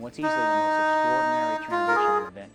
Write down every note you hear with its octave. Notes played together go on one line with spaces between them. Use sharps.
D#4
F4
A#4
G#4